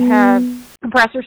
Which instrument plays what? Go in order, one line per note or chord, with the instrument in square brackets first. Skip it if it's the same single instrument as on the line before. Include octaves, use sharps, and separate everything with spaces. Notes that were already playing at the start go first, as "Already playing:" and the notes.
Already playing: [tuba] B3